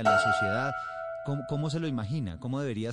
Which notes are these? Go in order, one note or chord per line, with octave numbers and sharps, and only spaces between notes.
E5 F#5 F6